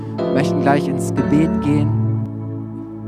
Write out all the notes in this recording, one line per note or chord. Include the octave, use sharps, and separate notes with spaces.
F3 F4 G4 B4 D#5 E5
A1 D#2 F#3 A3 A#5 E6
A2 C3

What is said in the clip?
möchten gleich ins Gebet gehen.